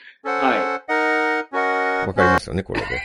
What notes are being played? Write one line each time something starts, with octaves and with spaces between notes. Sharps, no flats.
C#4 A4 C5 F#5
D#4 A#4 D#5 F#5
C#4 F#4 A#4 D#5 F#5
C#4 F#4 C5